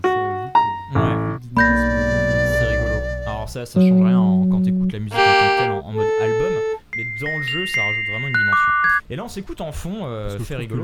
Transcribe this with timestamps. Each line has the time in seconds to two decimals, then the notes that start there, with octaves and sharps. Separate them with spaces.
0.04 F#4
0.55 A#5
0.95 A1
1.57 B1 A#3 D5 B5 G6 A#6
3.76 F#3
5.12 A#3 G4
5.94 A4
6.93 C7
7.26 A#6
7.48 F7
7.74 C7
8.34 F#6
8.53 D6
8.84 G#6